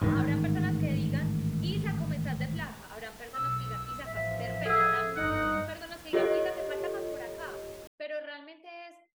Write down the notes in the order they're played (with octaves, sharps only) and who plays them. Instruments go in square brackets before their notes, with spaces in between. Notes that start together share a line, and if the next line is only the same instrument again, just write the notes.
[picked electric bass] A1 G#2 D#3
[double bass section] B1 [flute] E6
[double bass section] A1 F3 [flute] E5
[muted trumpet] G#4 [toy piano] A4 E6
[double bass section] G1 G2 [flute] D#4 [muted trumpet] F#5
[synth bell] F4 G4 A4 C#5 D#5